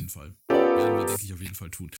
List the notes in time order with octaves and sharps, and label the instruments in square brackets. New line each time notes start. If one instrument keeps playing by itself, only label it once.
[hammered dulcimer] D#3 B3 [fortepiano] C#4 D5 [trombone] F4 [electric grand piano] G4 A4